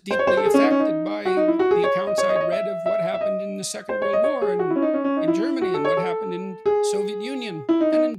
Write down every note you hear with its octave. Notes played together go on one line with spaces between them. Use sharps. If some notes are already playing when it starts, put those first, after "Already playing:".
C5
C#5
C5
A4
G#4
C#4
D#4
C#4
D#4
F#4
D#4
E4
F#4
G#4
C#5
D#5
C#5
D#5
C#5
D#5
E5
E5
E5
D#5
C5
C#5
D#5
C#5
G#4
F#4
E4
C#4
D#4
C#4
C#4
D#4
E4
F#4
A4
C#5
A4
G#4
E4
D#4
D#4